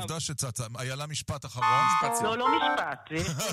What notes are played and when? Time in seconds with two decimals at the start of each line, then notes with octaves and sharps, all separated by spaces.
1.62 A5 C6 C#6 D#6 F#6
2.02 A#3
2.45 A4 A#4 C6
2.61 C4 D4 F#5 G5